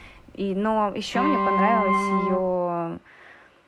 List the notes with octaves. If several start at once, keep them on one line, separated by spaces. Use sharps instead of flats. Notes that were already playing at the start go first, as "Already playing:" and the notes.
G3 C6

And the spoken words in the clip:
и, но еще мне понравилось ее